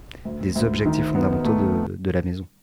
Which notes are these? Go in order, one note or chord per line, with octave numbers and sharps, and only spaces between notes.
D2
D2
D#3
B3
A3